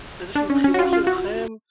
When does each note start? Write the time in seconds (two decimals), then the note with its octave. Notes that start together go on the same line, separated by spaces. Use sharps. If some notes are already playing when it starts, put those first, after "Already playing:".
0.35 D4
0.50 C#4
0.64 C#4
0.74 F#4
0.79 F4
0.93 F4
1.07 F#4